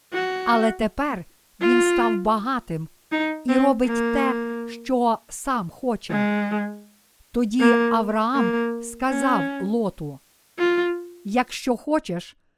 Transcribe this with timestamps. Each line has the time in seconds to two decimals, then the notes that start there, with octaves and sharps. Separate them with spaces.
0.13 F#4
1.61 F4
3.12 D#4
3.49 C4
3.86 A#3
6.11 G#3
7.60 A#3
8.35 A#3
9.09 C#4
10.59 F4